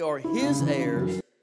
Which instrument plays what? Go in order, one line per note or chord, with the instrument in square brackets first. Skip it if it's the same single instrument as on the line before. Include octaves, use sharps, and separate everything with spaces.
[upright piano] E4
C#3
E3
C#3
F#2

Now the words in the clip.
are his heirs.